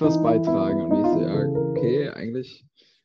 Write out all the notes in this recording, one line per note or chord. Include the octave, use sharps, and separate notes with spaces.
E3 D#4
E3 E4
B3 E4
B3 E4
B3 D#4
F4
E3 E4
C#3 A4
E3 A#4
D3 B4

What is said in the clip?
was beitragen? Und ich so, ja, okay, eigentlich,